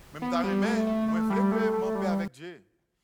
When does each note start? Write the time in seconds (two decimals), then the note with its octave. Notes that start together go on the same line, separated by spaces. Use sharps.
0.22 B3
0.44 G3
0.65 A3
0.87 A3
1.08 A3
1.30 G3
1.52 A3
1.73 A3
1.95 G3